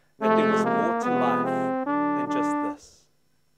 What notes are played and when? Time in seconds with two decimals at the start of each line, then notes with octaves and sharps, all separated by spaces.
0.21 C3 F3 G#3 A3
0.62 A#3
1.03 C3 F3 G#3 B3
1.44 C4
1.85 D3 F#3 D4
2.26 D4